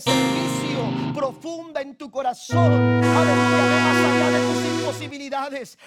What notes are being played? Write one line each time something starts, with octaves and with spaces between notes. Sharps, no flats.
D#2 C3 A#3 C4 F4
A2 B3 A#4
C#4 E4 F#4 B4